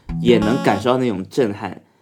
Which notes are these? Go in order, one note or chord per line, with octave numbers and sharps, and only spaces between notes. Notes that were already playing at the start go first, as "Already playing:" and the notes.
E3 B3
F3
A3 C#4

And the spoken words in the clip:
也能感受到那种震撼，